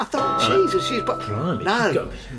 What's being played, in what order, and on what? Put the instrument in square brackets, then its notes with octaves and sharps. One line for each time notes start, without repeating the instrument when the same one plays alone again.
[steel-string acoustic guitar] G2 C3 G3 [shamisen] C#4 [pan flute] E4 [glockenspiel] E6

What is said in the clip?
I thought, Right. Jesus, she's but Blimey, no,